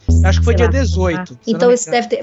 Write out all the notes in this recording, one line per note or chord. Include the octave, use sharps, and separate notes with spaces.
E2